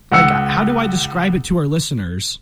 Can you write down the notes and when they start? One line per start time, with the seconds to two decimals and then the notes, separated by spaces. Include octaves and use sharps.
0.12 C#2 F#5 E6 C#7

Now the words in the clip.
Like, how do I describe it to our listeners?